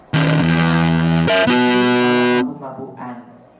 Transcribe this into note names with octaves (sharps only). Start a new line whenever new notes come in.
D#3 C#4
E2
A#4 E5
B3 F#4